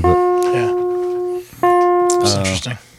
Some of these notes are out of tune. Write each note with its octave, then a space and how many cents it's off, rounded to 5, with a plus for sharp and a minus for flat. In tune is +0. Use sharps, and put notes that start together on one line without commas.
F4 +45
F4 +25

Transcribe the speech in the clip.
But yeah, that's uh, interesting.